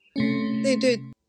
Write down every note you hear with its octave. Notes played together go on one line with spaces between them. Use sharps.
C3 A3 C#4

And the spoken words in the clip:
那对